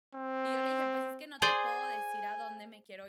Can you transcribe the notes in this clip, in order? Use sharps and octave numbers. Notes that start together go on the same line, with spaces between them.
C4
G#4 C5 D5 G#5